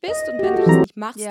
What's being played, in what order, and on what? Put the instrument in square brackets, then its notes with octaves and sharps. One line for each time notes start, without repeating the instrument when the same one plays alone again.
[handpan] D#5
F#4 G4
F4 A4
[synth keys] E3 A#5 [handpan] F#3 C4